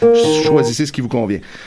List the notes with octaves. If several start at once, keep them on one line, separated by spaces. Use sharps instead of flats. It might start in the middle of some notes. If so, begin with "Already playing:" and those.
A#3
D#3
D#3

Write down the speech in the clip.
Choisissez ce qui vous convient.